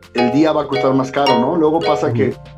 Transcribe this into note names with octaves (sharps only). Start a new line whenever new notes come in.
G#4 B4 D#5 F#5 G#5
G#4 B4 D#5 F#5
G#4 B4 D#5 F#5 A#5
G#4 B4 D#5 F#5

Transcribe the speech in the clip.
el día va a costar más caro, ¿no? Luego pasa que,